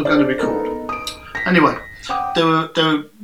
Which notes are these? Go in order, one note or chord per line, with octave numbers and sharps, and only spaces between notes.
D4 G#4 C5 D5
B3 D#4 A4 A#4
D#6 D7
A#6 B6
F#5 G5 D6 D#6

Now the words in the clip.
were going to record. Anyway, they were they were